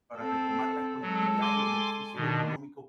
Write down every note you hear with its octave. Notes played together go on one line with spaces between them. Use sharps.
C4 A4
F#3 G#3 A4
G#5 C6 D6
B2 D#3 D4